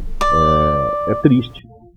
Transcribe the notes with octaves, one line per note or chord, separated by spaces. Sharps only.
D5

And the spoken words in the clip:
É, é triste.